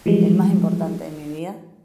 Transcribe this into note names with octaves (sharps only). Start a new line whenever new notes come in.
E3 F3 G3 G#3